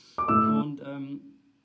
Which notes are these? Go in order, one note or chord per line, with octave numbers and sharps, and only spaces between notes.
D6
A2 E6